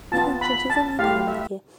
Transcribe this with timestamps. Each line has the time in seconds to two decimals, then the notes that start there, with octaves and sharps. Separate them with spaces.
0.12 B3 F4 A5
0.41 B5
0.70 A5
0.99 A3 E4 G4 F5
1.27 E5